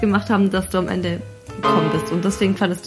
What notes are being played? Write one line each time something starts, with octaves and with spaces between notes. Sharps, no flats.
C#3 A3 C6 D#6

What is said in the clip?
gemacht haben, dass du am Ende gekommen bist. Und deswegen fandest